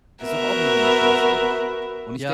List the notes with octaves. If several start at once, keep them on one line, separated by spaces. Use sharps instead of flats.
B3 F#4 A#4 E5